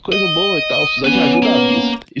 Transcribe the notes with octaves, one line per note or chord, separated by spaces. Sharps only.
D#5
B3 C#4 B4 G#5
A#3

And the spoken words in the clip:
coisa boa e tal. Se precisar de ajuda, avisa. E